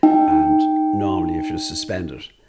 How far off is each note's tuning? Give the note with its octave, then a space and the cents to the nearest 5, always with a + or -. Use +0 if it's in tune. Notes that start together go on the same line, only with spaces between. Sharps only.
D#4 +0 G5 +0